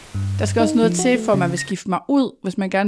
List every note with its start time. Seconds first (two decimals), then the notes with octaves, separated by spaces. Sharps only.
0.15 G2
0.60 D#4
0.83 F3
0.99 F#4
1.14 A3
1.34 C#3
1.58 A#6